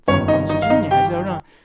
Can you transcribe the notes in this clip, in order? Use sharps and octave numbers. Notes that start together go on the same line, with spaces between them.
G1 G2 D#3 C#4 C#5
D#4 D#5
D#4 D#5
F5
D#4 D#5
G4 G5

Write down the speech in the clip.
这种方式就是你还是要让